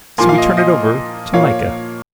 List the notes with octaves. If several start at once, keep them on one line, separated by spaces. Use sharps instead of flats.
A#2 F3 A#3 G#5 C6
F5
D#5
D#5
A#2 F3 A#3 C#5 F5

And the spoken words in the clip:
so we turn it over to Micah.